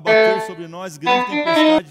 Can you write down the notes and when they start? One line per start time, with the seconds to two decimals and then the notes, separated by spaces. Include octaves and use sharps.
0.07 A3
1.06 B3
1.31 D4
1.46 E4
1.55 D#4